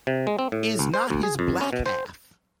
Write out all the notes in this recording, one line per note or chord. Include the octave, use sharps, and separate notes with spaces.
C3
G#3
C4
A2
C#2
C5
D2
G#4
F2
C#4
B2
C5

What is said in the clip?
is not his black half,